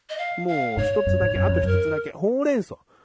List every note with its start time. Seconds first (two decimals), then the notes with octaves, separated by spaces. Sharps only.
0.10 D#5
0.18 F5
0.48 F5
0.77 G#2 C#5
1.07 F#2
1.22 G#2
1.35 F#2
1.49 F2
1.63 F#2 A#4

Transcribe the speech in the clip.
もう一つだけ、あと一つだけ、ほうれん草。